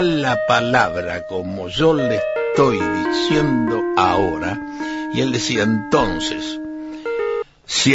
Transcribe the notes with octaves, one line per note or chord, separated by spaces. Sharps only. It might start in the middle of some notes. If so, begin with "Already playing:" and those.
Already playing: D5
D#5
B4
D#5
D5
A#4
G#4
D#4
F4
D#4
F4
D#4
D4
D#4
D4
D#4
A#4
G#4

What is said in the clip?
la palabra como yo le estoy diciendo ahora, y él decía entonces, si